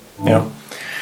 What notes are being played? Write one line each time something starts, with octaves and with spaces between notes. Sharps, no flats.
G#2 E3 A3 D4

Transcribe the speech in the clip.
ja.